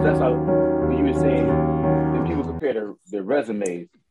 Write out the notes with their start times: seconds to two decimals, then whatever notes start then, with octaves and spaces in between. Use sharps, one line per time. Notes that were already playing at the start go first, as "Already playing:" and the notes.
Already playing: D#2 D#3 F#3 C#4
0.12 D#2
0.47 D#3 F#3 C#4
0.81 D#2
1.15 D#3 F#3 C#4
1.49 D#2
1.83 D#3 F#3 C#4
2.17 E2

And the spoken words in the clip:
That's why when you were saying if people compare their, their resumes,